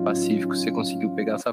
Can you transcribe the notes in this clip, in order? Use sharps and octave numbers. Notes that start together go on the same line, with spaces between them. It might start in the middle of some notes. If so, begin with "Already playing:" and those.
Already playing: A2 F#3 C#4 D#4 F4
C#4